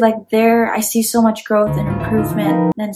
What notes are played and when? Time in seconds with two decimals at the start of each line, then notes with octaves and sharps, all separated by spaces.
1.66 D2
1.87 A1 F4
2.00 E1 A3 E5
2.17 G#3 D#4 F4
2.30 F3
2.44 G3 D#4 A#4 B4